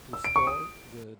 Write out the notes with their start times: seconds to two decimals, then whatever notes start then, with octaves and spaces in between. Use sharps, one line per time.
0.13 E6
0.24 D7
0.36 C#6
0.47 D#6